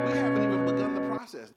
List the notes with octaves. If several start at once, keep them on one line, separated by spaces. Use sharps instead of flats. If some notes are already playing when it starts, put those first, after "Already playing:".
Already playing: B2 C#4
C#4
G#3
B2
B2